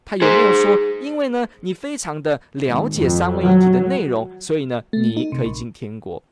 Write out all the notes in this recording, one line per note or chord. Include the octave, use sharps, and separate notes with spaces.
G#4 C5
G#1
F2
F#3
A3
D#4
C3
A#1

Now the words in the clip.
他有没有说，因为呢，你非常的了解三位一体的内容，所以呢，你可以进天国？